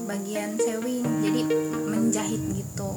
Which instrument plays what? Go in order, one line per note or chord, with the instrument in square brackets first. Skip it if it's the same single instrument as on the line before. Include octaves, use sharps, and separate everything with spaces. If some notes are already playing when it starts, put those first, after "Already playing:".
Already playing: [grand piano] F3 [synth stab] A#3
[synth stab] G3
D#4
A#4
A#3
[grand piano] D#3 [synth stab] G3
[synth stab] D#4
A#4
A#3
G3
D#4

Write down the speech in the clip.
bagian sewing jadi menjahit gitu